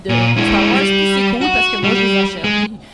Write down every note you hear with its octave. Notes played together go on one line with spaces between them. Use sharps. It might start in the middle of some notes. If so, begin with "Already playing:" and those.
A#2
G#3 E4
G3
F#4
G3
G#3